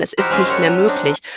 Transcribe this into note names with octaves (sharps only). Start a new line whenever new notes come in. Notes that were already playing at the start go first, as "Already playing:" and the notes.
D#4 E4 F#4 G4 A#4 C5
G#3 C4 C#4 F4 G4 G#4
A4 C#5 F#5
F#3
C4 D4 D#4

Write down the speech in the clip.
Es ist nicht mehr möglich.